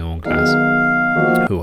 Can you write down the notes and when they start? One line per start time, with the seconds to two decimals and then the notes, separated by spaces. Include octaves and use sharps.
0.25 D#3 F#3 B3 D#4 G#4 F5
1.16 F3 A#3 D#4 F#4